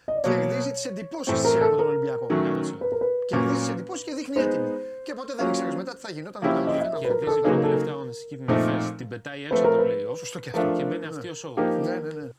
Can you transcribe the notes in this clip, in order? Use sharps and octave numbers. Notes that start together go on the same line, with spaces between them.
D#5
D5
B2 F#3 A#3 C#5
A2 E3 A3 C4
A#4
A4
A#4
D#3 F#3 A3 C#4
B4
A#4
B4
A#2 F#3 A#3 C#4
G#3 B3 D#4 C5
F#3 A#3 C#4 F4
F3 A#3 C#4 E4 G4
D#5
E5
A#4
B4
A#4
A4
C#3 F#3 A#3 D#4 G#4 B4
A#4
A4
A#4
A#2 F3 A3 C4 D#4
F3 A3 C4 B4
A#4
B4
F3 A3 D4 F4 A#4
F3 A#3 D#4 G4 A#4